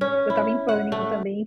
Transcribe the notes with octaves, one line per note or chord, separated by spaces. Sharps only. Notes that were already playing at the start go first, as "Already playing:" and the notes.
C#4
E4
F#5
A3